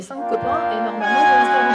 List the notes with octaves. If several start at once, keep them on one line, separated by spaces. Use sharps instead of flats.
A#3 D4 F4 F5 G5
G#3 C#4 F#4 F#5 G#5
F#5 G#5